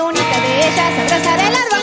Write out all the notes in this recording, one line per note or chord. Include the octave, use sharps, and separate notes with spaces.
D4 A#4